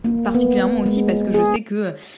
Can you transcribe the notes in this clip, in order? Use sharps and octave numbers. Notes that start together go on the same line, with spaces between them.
A#3
B3
G#3
G#4